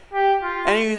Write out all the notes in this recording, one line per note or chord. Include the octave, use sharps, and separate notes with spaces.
G4
F4